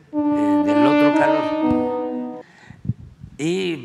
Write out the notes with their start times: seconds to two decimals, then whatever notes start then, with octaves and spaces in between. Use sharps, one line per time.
0.14 D4
0.64 D4
1.14 D#4
1.63 B3